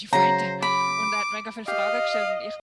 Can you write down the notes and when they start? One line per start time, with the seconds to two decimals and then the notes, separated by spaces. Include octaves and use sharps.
0.13 C#3 F#3 C5 A#5
0.62 B5 D6
1.68 G4 D#5 F5